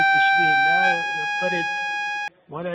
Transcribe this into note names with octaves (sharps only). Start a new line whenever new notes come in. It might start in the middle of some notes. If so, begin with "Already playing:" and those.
Already playing: G5
G#5